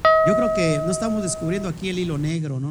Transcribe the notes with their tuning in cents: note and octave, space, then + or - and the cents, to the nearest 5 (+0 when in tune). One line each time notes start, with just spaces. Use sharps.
D#5 +40